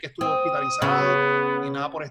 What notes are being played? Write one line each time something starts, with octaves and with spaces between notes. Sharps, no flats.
C4 D#6
C#3 B3